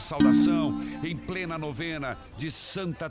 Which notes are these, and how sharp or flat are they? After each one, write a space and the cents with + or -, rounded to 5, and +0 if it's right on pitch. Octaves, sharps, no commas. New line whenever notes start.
E3 -20 A#3 -30 D4 +0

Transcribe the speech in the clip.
saudação em plena novena de Santa